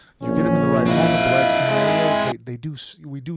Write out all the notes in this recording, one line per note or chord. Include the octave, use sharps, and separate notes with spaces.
A#1 C#4
C4 E4 D#5 F5 F#6
G#3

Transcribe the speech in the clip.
you get them in the right moment, the right scenario, they they do we do